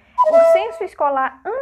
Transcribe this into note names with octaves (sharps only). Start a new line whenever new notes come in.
B5
D#5
E5